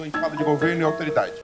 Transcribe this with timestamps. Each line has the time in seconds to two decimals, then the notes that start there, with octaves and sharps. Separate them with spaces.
0.14 D#4 E6 G#6
0.37 A#4 E5 B5
0.61 A#4 E6 G#6
0.85 E5 A#5 C#6
1.08 A#4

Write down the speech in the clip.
a gente fala de governo e autoridade.